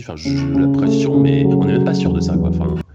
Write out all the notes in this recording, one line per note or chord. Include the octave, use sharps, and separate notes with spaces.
C#3
C#3
A3
C#3
F#3
F#3
E2
E2
F#4